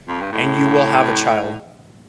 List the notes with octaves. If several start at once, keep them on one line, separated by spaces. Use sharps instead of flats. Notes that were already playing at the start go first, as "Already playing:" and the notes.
F2
G2
A2